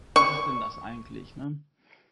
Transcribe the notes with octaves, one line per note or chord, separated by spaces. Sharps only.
C#6